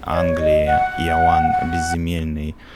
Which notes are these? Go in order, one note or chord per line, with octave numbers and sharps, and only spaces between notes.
D#5
C#5
D#5
F#5
F#5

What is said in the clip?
Англии Иоанн Безземельный